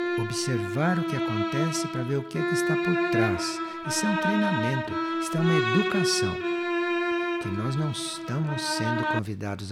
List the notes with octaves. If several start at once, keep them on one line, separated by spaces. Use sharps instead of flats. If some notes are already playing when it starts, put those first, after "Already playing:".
Already playing: F4
F4
E4
F4
E4
D#4
E4
F#4
F#4
F4
E4
D#4